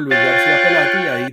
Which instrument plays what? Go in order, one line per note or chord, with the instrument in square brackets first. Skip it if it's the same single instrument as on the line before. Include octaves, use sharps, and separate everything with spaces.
[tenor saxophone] F4 [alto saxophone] C#5 [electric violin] G5 F#6 [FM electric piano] A6